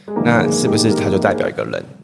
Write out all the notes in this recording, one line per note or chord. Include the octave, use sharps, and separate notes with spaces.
G#3
G1 F2 D#3 A#3
G#3
D#4 G4
G4 A#4
G#4 C5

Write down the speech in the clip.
那是不是它就代表一个人？